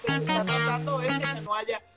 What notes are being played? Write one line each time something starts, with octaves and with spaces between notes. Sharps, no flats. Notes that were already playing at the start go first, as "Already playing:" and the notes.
D#3 C#4
F#3 D#4
D#3 A#3
C#4
C#4